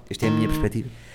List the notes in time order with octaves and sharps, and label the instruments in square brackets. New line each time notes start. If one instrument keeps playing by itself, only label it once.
[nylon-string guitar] D#3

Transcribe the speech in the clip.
Esta é a minha perspectiva.